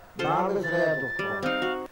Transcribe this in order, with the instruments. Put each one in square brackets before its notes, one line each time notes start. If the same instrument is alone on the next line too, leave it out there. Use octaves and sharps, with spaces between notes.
[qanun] F4 A4 C5
[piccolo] A6
[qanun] G3
[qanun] C4 D#4 [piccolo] F5
[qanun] F#4